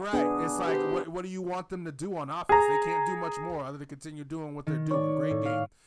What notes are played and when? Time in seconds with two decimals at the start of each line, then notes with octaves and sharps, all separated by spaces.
0.13 B3 D4 G#4
0.66 G4 C5
2.49 G#4 A#5
4.67 D#3
4.91 C#5 D5
5.30 A2
5.45 F5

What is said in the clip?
Right. It's like, what, what do you want them to do on offense? They can't do much more other than continue doing what they're doing. Great game.